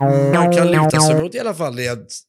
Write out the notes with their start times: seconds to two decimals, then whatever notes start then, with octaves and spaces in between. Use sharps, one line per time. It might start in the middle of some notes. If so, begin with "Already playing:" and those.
Already playing: C#3
0.33 F3
0.74 D#3
0.94 D#3